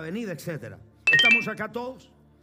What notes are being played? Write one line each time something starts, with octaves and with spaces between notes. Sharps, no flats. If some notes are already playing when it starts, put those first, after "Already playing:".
E7
A#6
G7
D7
E7